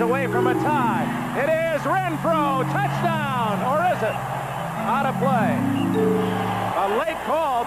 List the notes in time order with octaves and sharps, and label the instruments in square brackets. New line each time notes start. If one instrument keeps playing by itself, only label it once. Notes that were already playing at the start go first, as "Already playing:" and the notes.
Already playing: [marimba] F#3 E4
B2
G#4
B2 F#4
E4
C#3 D#4
C#3 B3
A3
E3
B3
E3
C#3
C#3
C#3
C#3
F#3
F#3 D#4
C#3
C#3
B2 G#3
B2
F#3
F#3
B2
B2
C#3
C#3
E3
E3 A3
C#3 A3
F#3
C#3 G#3
A2 B3
A2 C#4
F#3 E4
A4
F#3 G#4
A2
A2